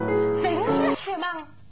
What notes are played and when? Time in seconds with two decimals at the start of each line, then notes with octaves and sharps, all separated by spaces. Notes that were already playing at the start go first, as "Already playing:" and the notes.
Already playing: A2 F#3 B4
0.08 G#4
0.67 C#3 F#3 A4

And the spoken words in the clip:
神仙出门